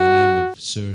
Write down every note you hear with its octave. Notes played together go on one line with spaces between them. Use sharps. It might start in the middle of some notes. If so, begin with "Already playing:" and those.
Already playing: F#4